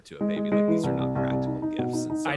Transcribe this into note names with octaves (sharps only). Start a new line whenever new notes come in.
G#3
G#3
G#3
E3
C2
C2
C2
C2
D#4
D#4
B2
D#4
D#4